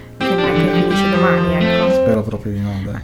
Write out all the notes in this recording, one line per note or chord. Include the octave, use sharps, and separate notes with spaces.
C4 G4
D4
D3
E3
G4
F3
G3 G4
F3
F3
A3 C4
C4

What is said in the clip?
che non è che finisce domani, ecco. Spero proprio di no, dai.